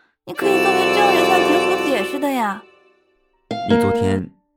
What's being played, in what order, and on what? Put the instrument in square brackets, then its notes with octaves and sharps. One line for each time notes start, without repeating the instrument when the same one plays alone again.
[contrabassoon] C2 [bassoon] F2 [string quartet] F#4 D5 E6
[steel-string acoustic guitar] F5
A#3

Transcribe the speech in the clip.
你可以作为证人向警署解释的呀。你昨天